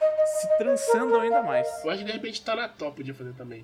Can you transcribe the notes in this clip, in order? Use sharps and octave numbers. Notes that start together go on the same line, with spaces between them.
D#5
D#5
D#5
D#5
C#5
A#4
A#4
F5
D#5